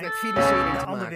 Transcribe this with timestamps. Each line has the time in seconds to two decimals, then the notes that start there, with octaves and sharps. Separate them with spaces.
0.04 A4
0.36 C#2 B2 C#4 C#5